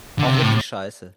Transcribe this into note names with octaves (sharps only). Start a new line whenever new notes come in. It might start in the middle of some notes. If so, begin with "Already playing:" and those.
D3
C3
A2